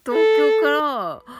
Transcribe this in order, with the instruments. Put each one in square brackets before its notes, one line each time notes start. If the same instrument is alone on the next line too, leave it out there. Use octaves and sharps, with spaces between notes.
[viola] A4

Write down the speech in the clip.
東京から、